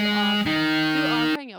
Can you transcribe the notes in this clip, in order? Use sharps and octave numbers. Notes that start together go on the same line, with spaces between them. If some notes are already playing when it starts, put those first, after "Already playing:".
Already playing: G#3
D#3